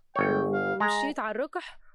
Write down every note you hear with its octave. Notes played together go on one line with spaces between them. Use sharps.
G1 C#5 G5
F5
G#3 A#5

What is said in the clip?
ومشيت على الركح